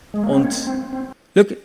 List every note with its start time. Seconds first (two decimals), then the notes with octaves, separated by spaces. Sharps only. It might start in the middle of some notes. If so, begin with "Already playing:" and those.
0.14 G#3
0.24 A#3
0.33 C4
0.42 C#4
0.67 C4
0.93 C4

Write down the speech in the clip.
Und schau,